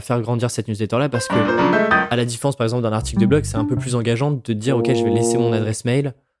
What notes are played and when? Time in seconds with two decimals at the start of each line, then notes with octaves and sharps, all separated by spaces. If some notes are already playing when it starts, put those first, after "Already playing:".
1.14 C5
1.30 G2 D4
1.45 A#2 C5
1.57 C#3 F3 F#3 D4
1.72 G#3 A3 E5 G6
1.91 F#1 C#2 D#6 G6 A6
3.02 C2
3.17 G3
3.29 G1
3.57 D4
3.77 C3
4.67 A#2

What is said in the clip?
faire grandir cette newsletter-là? Parce que à la différence, par exemple, d'un article de blog, c'est un peu plus engageant de te dire, OK, je vais laisser mon adresse mail.